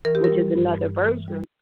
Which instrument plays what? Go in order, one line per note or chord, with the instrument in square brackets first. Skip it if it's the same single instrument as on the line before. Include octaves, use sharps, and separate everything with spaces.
[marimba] E3 A#4
G4
A#4
G3
G2
G2
E3
G3